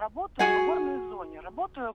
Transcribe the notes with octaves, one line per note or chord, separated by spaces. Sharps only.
F#4 G#4 F#5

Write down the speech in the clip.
работаю в игорной зоне, работаю